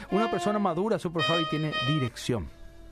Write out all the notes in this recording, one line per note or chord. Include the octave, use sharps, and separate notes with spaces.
F4
D#5
D#5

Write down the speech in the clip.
Una persona madura, Super Fabi, tiene dirección.